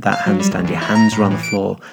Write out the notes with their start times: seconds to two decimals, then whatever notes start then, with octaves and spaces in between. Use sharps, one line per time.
0.12 F5
0.26 F#3
0.39 G3
0.51 C2
0.64 E2
0.82 E4
0.95 A#5
1.12 A2
1.31 E3
1.43 D7